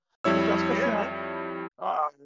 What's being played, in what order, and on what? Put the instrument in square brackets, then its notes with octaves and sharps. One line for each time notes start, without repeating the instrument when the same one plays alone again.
[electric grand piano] F2 G3 E4 C#5 E6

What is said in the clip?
Porque acho que É, assim, né? a,